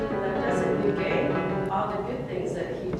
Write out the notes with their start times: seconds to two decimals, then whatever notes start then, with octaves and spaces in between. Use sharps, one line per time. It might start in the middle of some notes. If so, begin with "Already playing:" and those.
Already playing: A3 C#4
0.10 G3 B3
0.35 A3 C#4
0.48 D3 F#3
0.60 E3
0.73 D3
0.85 D3
0.97 E3
1.10 E3
1.22 D3
1.30 F#3
1.35 E3
1.49 G3